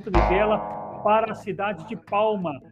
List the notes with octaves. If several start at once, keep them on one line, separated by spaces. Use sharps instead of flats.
G#1 E2 G#2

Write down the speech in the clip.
Trivela para a cidade de Palma,